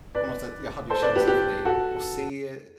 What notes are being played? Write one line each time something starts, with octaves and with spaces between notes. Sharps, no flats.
B4 D5
A4 C5
B4 D5
G4 B4
G4 B4
F#4 A4